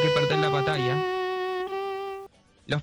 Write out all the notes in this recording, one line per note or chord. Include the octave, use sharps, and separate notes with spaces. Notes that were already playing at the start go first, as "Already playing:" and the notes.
Already playing: B4
G4
F#4
G4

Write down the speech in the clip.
que perder la batalla, los